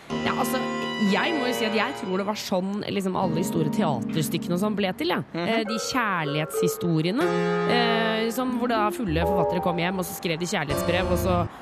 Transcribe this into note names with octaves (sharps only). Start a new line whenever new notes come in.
D#2 C4 F4 B5
A#2 C#3
F2 C#3 G#3 A#3 C#4 A#5
A#4 B4 C#5 G5
G4 B4 C#5
A4 G5
F3 G#4
A3 C4
F4
D#2
G#4 B4 D5 G#5 A#5
G5
F#2 F3 C#4 E4 D5
D#2 G#2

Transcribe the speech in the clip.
Ja, altså, jeg må jo si at jeg tror det var sånn liksom, alle de store teaterstykkene og sånn ble til. Ja. Mm -hmm. de kjærlighetshistoriene. Eh, som hvor da fulle forfattere kom hjem og så skrev de kjærlighetsbrev og så,